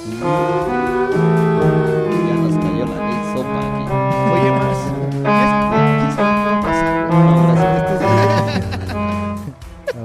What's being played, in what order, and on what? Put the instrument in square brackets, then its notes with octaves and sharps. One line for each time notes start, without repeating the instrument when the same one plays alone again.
[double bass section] D#3 [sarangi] F3
[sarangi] B3
[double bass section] E3 [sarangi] A3
[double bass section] D#3
[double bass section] E3 [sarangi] G#3
[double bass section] D#3 [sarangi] G#3
[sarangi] G#3
[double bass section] C#3 [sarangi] G#3
[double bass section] C3 [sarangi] G3
[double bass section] C3
C#3
[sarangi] G#3
[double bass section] D3 [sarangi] A3
[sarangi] G#3
E3
[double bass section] E3 [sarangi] F3
[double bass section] D#3 [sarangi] F#3
[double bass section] A2 [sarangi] G3
[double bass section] F#2
[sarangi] G#3